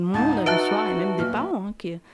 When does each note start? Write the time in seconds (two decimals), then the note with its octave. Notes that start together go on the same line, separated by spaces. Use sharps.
0.14 C#2 G#2 D#4 F#5 A5
0.46 F#4 B4 E5 A5 F#6 D7
1.19 B1 A#2 F6